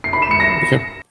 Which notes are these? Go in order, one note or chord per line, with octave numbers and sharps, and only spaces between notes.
C7
B5
E7
C#7
A#6